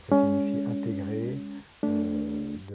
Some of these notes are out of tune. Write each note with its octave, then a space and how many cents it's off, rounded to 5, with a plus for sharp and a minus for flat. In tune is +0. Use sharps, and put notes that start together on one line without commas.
G#3 -20 C#4 +20
A3 +0 D4 -15